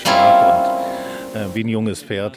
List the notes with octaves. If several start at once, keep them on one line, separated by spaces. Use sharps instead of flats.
G3 A#3 C4 C#4 E4 F4